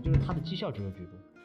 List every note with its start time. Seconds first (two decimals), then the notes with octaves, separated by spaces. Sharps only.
0.06 C#3
0.14 G2
0.22 F#3
0.31 E3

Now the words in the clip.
就是它的绩效只有局部。